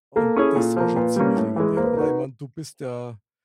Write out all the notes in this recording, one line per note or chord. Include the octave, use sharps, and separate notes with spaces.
A#3 A4
C#4 E4 G#4 C#5
A#2
F3 A#3
A#2 B4
G3 A#3 C#4
A2
E3 G#3
A#3 C5
B4
A#4
D#4 F#4 B4